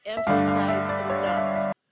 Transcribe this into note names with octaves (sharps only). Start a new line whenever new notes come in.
E5
G2 D3 A3 D4 F5
F5
E5
D5
C#5
F5
E5
E5